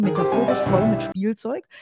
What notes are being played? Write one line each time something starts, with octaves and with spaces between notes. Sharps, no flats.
D#3 G#4 A#4
G4 C5 D6
C3 G3 G#5
D5 F#5 E6
B1 G2 D#3 G3
E4 E5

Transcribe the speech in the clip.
metaphorisch voll mit Spielzeug.